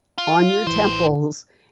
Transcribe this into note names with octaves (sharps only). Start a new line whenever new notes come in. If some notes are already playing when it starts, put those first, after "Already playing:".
F4
A1 E2 E3 C5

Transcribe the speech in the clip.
on your temples